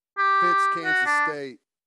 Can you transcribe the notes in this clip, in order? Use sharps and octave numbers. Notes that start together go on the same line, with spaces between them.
G4
F#4
D4